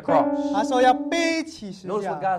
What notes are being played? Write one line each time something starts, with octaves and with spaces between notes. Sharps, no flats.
C#4 D4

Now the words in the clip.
cross. 他说要背起石 Notice what 架。